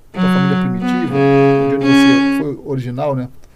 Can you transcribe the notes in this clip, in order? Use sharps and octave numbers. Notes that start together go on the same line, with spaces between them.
F#3
B3
C#3
C#4